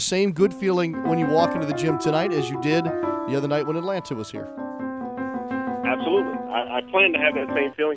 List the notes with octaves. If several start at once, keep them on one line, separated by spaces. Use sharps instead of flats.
C4
C4
B3
C4
C4 D4
C#4 D#4
D#4 F4
E4 F#4
E4 F#4
F4 G4
F#4 G#4
E4 F#4
E4 F#4
D#4 F4
D4 E4
C#4 D#4
C4 D4
C4
B3
C4
B3
C4
B3
C4
B3
C4
B3
C4
C4 D4
C4
C4 D4